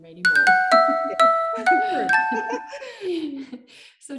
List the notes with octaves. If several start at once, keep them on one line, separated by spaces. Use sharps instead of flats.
F#6
G6
F#5 F#6
E5 E6
E5 E6
F#5 F#6
G6
A5 A6